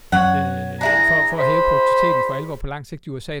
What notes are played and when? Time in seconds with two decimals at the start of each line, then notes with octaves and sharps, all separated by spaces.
0.12 F#2 C#5 F#5
0.81 D4 E4 G#4 A#5
1.39 C5 B5